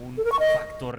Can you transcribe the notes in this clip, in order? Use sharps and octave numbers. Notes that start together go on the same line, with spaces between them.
A4
A#4
C#6
D#5